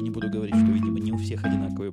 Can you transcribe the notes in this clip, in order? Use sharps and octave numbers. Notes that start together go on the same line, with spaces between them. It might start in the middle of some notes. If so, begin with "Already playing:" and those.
Already playing: E3 E4
G3
G2 A3
E4
G2
G3 C4